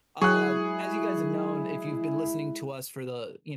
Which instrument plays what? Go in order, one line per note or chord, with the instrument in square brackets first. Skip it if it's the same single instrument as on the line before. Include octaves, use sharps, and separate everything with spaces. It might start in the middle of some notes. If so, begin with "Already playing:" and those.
[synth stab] F#3 [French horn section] G#3 E4 [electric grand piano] G#4 [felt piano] C#6 F#6